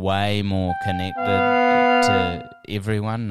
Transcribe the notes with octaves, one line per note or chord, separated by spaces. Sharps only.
G5
B3 F5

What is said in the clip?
way more connected to everyone.